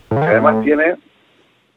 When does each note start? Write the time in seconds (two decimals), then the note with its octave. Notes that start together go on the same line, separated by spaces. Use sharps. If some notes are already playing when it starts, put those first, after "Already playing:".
0.11 A2
0.16 C#3
0.21 D#3
0.27 F3
0.32 A2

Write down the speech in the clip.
que además tiene